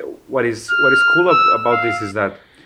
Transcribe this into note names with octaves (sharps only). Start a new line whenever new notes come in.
F6
E6
F5